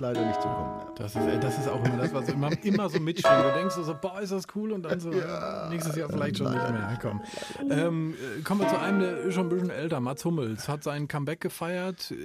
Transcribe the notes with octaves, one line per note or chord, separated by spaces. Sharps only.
D#4 E4 G#4 F#5
A#2 D#4 E4 G4 G#4
C#5 E5
A2 C3 F3 G3 G#3
B4 F5 A#5 E6 F6 G6
G#5
C#4
E3 C4 D4 D#4 E5
A#3